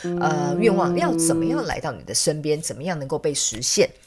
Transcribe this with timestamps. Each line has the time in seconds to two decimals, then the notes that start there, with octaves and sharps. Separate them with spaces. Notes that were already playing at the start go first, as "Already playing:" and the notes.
0.04 F3
1.02 F3
1.10 E3